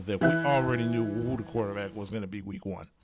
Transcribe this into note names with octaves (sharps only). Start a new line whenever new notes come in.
E3 E5 F#6